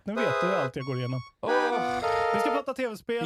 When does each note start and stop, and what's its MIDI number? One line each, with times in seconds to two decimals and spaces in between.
0.16 0.66 68
0.16 0.66 71
0.16 0.66 72
0.16 0.66 76
0.16 0.66 87
0.80 1.28 85
1.48 1.69 63
1.48 1.69 67
1.48 1.69 71
1.48 1.69 80
1.48 1.69 83
1.71 1.98 59
1.71 1.98 65
1.71 1.98 78
1.71 1.98 86
2.03 2.57 69
2.03 2.57 70
2.03 2.57 75
2.03 2.57 77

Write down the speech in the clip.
Nu vet du allt jag går igenom. Åh, Vi ska prata tv-spel.